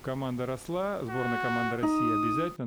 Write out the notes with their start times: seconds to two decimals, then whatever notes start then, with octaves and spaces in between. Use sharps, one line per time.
1.09 F#4
1.83 D#4 D#6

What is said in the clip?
команда росла, сборная команда России, обязательно